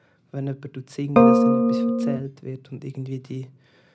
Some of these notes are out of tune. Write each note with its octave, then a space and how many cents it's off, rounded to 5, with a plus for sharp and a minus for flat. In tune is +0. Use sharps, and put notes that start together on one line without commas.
A#3 +5 C5 +0 D#6 -25